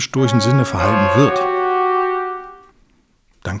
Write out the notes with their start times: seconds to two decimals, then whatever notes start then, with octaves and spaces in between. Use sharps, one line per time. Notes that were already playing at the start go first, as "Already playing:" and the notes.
0.18 C#4
0.79 F3 C#5
1.28 F#4 G4